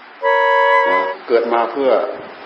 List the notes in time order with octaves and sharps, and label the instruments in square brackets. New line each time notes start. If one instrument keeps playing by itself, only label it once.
[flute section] A#4 C#5 B5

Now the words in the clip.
นะเกิดมาเพื่อ